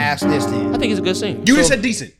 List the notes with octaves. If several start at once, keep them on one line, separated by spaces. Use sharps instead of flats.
G2 A#2 G#3 F4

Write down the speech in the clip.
ask this then? I think he's a good singer. You just said decent.